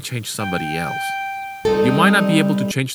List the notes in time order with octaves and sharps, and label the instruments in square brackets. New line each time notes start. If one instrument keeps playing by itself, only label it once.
[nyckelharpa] G5
[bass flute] G3 [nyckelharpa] C4 D#4 [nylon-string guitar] A4
[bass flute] G3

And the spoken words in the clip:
change somebody else. You might not be able to change